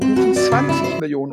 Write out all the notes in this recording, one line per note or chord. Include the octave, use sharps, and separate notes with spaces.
C4
F#4
D5
C#3
E4
C5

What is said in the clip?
rufen 20 Millionen